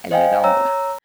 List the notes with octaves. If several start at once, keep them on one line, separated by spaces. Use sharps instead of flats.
C5 D#5 F5 G5 G#5
C#5 A#5 E6